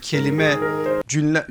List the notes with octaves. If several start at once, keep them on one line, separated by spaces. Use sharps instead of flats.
G#2 A#4
G#4
D#3
A#4
C5